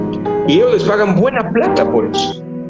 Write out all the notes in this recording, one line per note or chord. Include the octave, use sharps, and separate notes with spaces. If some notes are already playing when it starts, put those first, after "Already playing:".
Already playing: G#2 F3 G#3
G#4
G#2 G3 A#3 G4
G4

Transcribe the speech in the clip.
y ellos les pagan buena plata por eso.